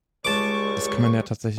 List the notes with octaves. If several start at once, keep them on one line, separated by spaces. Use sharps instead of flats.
C#2 G3 G#3 A5 C#6 D6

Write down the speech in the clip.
Das kann man ja tatsächlich.